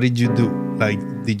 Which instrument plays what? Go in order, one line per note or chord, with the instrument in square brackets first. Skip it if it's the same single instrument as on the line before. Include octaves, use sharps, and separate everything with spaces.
[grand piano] C#3 G3 B3